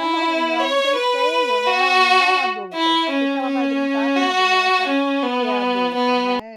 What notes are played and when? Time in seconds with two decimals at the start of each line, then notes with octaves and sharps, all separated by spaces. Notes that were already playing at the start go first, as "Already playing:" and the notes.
Already playing: E4
0.60 C#5
0.96 B4
1.67 F#4
2.74 E4
3.09 C#4
3.45 C#4
4.16 F#4
4.87 C#4
5.23 B3
5.94 B3